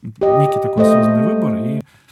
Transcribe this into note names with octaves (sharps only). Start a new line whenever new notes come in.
G4 D#5
A3 C5 D#5